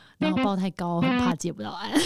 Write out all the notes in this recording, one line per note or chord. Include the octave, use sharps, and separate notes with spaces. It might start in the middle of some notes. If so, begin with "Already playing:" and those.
D#4
C4
C4
B3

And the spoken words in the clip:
然后报太高，很怕接不到案。